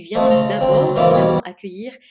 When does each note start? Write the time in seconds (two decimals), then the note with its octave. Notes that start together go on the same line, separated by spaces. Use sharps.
0.15 F3 G#3 A3
0.30 C#3 A#5 C6
0.61 D3 C4
0.74 C#2 F#3
0.96 G#2 C#3 E3 A#3 E4 F4
1.13 E2 B2 G3 C#5 D6